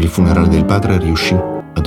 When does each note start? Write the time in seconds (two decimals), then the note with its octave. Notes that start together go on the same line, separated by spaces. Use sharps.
0.19 G2 E3 G3 C4
0.32 B3
0.43 C4
0.56 D4
0.68 F4
0.85 G4
1.02 G#4
1.19 G#2 D#3 F#3 G4
1.35 A4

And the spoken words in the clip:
il funerale del padre riuscì ad